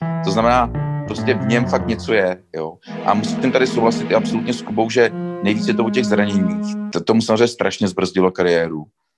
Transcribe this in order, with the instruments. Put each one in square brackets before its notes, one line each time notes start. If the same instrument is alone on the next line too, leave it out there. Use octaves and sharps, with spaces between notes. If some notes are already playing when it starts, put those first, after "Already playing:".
[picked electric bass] E3
A#1
D3
G1
A2
C3
F#2
F2
[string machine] E3 G#3 A#3 B3
[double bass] F3
G#3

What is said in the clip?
To znamená, prostě v něm fakt něco je, jo. A musím tady souhlasit i absolutně s Kubou, že nejvíc je to o těch zraněních. To, tomu samozřejmě strašně zbrzdilo kariéru.